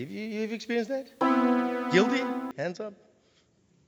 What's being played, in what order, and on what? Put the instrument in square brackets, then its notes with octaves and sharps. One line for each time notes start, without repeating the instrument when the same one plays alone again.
[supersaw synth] B3 [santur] C4 E4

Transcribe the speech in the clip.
Have you, you've experienced that? Guilty? Hands up.